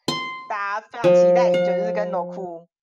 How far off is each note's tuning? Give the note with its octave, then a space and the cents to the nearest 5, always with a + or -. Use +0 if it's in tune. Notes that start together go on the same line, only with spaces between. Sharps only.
C6 -10
F3 +30
F5 +45